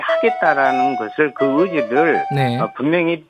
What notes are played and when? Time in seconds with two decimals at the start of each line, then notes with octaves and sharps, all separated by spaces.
0.09 E5
0.27 F#5
0.45 G5
0.65 F#5
1.39 E5
1.58 C#5
1.77 D5
1.96 F#5
2.14 G5
2.39 G5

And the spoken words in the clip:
하겠다라는 것을 그 의지를 네. 어, 분명히